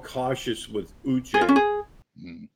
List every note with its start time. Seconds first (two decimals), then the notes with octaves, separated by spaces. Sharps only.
1.34 G#4
1.41 F4
1.49 C#4
1.56 G#4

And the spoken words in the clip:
cautious with Uche mm-hmm.